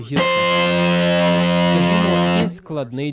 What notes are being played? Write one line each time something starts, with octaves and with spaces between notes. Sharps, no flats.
F2 C5